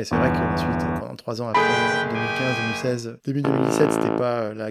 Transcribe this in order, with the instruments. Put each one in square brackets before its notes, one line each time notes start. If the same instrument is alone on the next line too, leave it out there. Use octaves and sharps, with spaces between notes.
[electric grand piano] G1 E2
[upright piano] F#1 G#4 B6 [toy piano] A4 B5 [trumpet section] B4 G5
[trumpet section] G4 G5 G#5
[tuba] A1